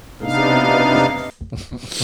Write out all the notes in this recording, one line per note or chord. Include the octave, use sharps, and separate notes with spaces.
C3 B3 D4 D#4 F5